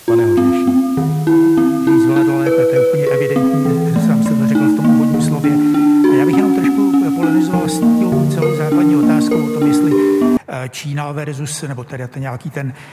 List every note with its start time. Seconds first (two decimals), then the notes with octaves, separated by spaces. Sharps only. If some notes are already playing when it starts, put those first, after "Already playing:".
0.08 F4
0.37 C4
0.67 C4
0.97 D#3
1.27 E4
1.57 C4
1.87 E4
2.16 E4
2.46 B4
2.76 B4
3.07 G#4
3.36 C4
3.65 E3
3.96 A3
4.26 A3
4.55 D#4
4.85 A#3
5.14 D#3
5.44 D4
5.74 D4
6.04 F#4
6.33 C#4
6.64 C#4
6.94 C#4
7.23 D#4
7.53 F3
7.82 A#3
8.12 D3
8.42 A#4
8.72 D4
9.03 A#3
9.31 A#4
9.62 D4
9.91 G4
10.21 B3